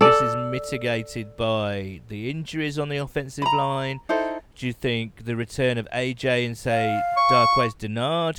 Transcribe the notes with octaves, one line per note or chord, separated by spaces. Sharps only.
A4 D5
A#5 B5
D#4 E4 A4 C5
F5
C#6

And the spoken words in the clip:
this is mitigated by the injuries on the offensive line? Do you think the return of AJ and say Darqueze Dennard,